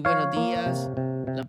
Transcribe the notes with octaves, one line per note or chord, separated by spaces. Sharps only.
F3 C#5 F5
A#3
C3
C3
C3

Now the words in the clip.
buenos días. La